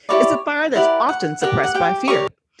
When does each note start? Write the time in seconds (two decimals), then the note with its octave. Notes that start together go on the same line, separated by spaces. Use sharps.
0.09 E4 G4 A#4 C#5 D5 C#6
0.75 E4 G4 A#4 D5 F#5
1.09 F#5
1.42 G4 A#4 D5 F#5
1.64 F#5
1.74 G4 G5
2.08 G4 A#4 C#5 D5 C#6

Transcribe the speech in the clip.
It's a fire that's often suppressed by fear.